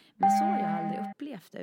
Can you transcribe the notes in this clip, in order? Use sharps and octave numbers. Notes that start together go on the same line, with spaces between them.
G#3 G5